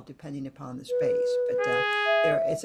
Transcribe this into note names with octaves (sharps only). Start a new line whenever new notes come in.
B4
G#4
E5